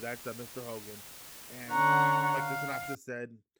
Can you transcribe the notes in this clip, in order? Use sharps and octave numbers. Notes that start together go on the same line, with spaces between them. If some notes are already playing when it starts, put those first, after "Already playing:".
D3 C#4 F#5 A#5 C#6
F5